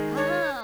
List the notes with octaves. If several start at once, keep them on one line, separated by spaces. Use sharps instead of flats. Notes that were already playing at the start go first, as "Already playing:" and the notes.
Already playing: D#3 G#3 D#4 G#4
C#5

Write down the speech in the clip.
啊！